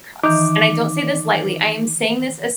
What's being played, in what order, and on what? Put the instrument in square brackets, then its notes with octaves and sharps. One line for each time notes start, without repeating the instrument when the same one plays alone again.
[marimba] D#3 E3 [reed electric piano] D#4 D6